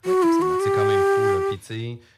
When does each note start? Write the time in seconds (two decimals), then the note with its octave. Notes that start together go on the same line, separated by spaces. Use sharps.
0.05 F#4
0.23 E4
0.42 F#4
0.60 G4